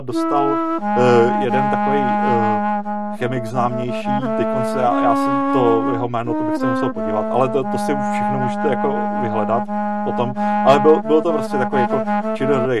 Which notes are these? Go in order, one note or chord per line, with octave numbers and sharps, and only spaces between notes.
E4
G#3
G#3
G#3
A3
G#3
A3
A3
G#3
C4
A3
C#4
D#4
C4
A3
G#3
G#3
G#3
A3
A3
G#3
G#3
A3
G#3
A3
A3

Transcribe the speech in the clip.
dostal uh, jeden takový chemik známější, teď se já, já si to jeho jméno, to bych se musel podívat, ale to, to si všechno můžete jako vyhledat potom, ale byl, byl to prostě takový jako čidorodý